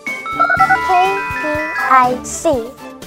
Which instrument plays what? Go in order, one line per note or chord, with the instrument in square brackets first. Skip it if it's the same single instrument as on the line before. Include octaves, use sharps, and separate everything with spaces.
[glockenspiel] C#7
E6
F6
B6
B5
D#7
G6
A6
B6
G#6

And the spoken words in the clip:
KPIC